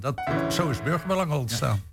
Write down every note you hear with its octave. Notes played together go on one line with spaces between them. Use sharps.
F#5
D2 C#3 E3 E5
C#5